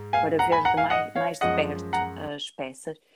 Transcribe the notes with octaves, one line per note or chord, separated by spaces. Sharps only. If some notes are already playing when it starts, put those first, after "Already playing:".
Already playing: G#2 G#3
F5 G#5
F#5 A#5
G#5 B5
F#5 A#5
F5 G#5
D#5 F#5
C#5 F5
F#2 F3 G#3 D#5 F#5
F#5 A#5